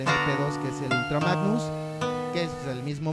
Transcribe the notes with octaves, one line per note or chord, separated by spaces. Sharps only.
D3 B3 D4 F#4 F5 A#5
F5
D#3
B3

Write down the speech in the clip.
MP2, que es el Ultra Magnus, que es el mismo